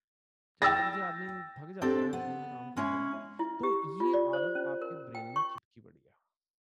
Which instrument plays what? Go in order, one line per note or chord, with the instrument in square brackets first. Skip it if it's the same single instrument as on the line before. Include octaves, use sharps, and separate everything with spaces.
[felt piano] G5 E6 A6 A#6
[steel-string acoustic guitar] C4 D4 G4 A4 D5
B3
G#3 C#4 E4
[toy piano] E4
G4
F4
D5
C5
C#4
A#4
G5
C#6